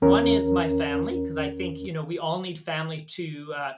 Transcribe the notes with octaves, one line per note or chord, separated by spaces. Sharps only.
E2 C#4 A#4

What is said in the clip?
One is my family, because I think, you know, we all need family to uh,